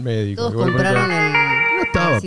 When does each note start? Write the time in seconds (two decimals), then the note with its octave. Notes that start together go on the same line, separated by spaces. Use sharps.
0.68 D5
0.96 F#4
1.10 G#4
1.35 A#4
1.49 A#4
1.95 C#5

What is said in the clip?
médico. Todos compraron pronto, el. No estaba de